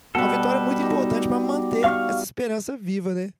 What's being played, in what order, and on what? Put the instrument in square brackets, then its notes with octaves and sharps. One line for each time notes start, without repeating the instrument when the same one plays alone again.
[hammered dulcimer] B2 G3 [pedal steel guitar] A4 B4
[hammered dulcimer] D#4 G4
[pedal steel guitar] F5 C#6 F6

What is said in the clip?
uma vitória muito importante para manter essa esperança viva, né?